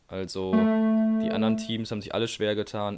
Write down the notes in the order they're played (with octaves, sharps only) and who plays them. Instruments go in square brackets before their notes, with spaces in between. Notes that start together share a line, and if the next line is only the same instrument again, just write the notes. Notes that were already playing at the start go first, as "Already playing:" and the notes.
[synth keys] A3